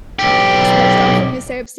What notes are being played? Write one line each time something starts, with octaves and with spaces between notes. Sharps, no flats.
B1 G4